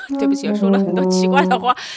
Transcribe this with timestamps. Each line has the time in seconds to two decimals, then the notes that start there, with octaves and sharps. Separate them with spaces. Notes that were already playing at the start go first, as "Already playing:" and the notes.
0.10 C#4
0.43 G#3
0.59 G3
0.85 F3
0.92 F#3